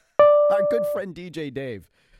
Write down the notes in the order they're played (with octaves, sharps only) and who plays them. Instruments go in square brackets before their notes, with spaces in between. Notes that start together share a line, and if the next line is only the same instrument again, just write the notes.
[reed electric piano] D5